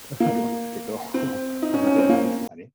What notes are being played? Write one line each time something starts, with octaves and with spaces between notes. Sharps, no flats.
A#3
C4
D#4
C#4
C#4
C4
A#3